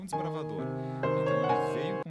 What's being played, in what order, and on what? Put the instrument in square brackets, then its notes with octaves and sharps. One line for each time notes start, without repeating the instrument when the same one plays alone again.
[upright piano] D#3 G#5
C3
D#3 C5
C#5
F#5
D#3 G#5